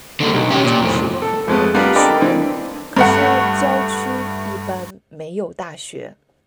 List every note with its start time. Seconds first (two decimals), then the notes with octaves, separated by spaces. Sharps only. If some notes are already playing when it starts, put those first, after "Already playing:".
0.20 D3 A#3
0.34 B1
0.50 C#4 G4
0.64 A#2
0.82 F2 A2
1.22 A4
1.48 F2 G#3 A3 B3
1.74 G3 B3 D4 F4 A#4 F5
1.95 A4 A#4 D5 D#5 G5 B5
2.21 E3 C4 D4
2.97 G2 A3 F#5